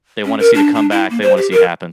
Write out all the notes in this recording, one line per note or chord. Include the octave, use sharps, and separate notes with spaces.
C#4
A#4
D4
D4
E4
A#3
C5
G4
A#4